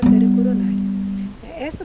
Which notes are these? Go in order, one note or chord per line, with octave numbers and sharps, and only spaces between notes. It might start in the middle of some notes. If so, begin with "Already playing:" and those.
G3 B3